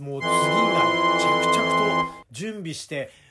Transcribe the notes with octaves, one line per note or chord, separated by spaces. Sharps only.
F2 E3 C6